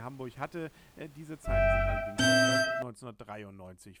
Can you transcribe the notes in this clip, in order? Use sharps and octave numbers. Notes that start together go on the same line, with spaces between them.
F#1 E5 G5
A#2 C4 E5 G6